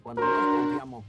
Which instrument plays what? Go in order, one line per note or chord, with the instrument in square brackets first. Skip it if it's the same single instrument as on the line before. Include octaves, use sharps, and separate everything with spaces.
[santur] F#3 C5 [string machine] D4 F#4 [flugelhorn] A#4